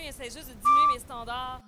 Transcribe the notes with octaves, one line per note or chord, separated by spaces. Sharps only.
D6